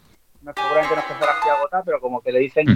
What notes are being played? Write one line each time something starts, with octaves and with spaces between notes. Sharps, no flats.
G4 G#5
C4 C#5 D5
E4 C#5 G5
F5 A5 D#6 F#6
A5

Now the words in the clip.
No, seguramente no es que fuera así agota, pero como que le dicen mm.